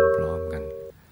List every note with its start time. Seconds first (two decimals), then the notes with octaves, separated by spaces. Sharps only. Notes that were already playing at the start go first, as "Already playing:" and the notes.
Already playing: G4 A#4 C#5 C#6